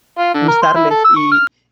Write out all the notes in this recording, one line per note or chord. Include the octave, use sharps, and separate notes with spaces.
F4
D3
A#4
C6
E4
A4
E6
C#6
F6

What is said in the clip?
gustarles y